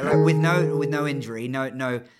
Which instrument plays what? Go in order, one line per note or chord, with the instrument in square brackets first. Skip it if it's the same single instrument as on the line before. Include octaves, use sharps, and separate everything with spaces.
[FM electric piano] D#3 G#4 A#4